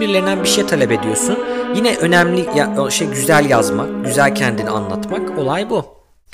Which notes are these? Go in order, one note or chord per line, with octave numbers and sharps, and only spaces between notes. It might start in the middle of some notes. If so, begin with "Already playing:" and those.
Already playing: D4
G#3 C#4 E4 B4 F#5 C#6
B3 G#4 D5 G#5 C#6
D4 A4 D5
B3 E4 G#4 C#5
G#3 A4 E5 A5 C#6
C#4 G#4 D5
G#3 C#4 E4 B4
G#3 A4 C#5 E5
G#3 A4 E5 B5
F#3 D4 F#4 C#5 F#5
C#6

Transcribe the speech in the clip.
Birilerinden bir şey talep ediyorsun. Yine önemli ya, şey güzel yazmak, güzel kendini anlatmak. Olay bu.